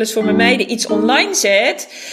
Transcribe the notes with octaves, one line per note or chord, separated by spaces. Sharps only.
G3 D4 F#4
A#3 D#4 A4